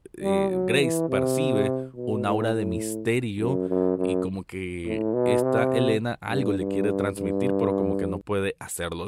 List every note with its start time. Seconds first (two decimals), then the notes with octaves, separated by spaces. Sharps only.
0.23 G3
0.51 F#3
0.80 E3
1.09 C3
1.96 B2
2.25 A2
2.53 A2
3.40 F#2
3.69 F#2
3.98 F#2
4.85 A2
5.13 B2
5.42 C3
6.30 G2
6.58 G2
7.16 G2